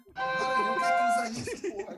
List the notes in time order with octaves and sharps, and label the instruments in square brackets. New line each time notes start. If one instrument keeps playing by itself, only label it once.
[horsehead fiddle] C5 G5
[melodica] F5